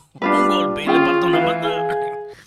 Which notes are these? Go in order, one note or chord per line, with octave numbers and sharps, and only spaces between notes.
G3 D4 F4 B4
C#4 F4 G#4 G5
E3 F5
G#4